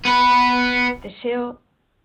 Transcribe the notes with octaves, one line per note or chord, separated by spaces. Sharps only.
B3 B4